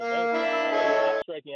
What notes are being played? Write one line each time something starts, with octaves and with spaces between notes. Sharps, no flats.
A#3 F5
D4 E4 E5
A4 C#5 D#5